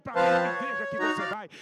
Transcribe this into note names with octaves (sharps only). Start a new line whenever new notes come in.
F3 C4 B4 C5 F5 A5
C#5
D#4 F#4 A#5
D5 F5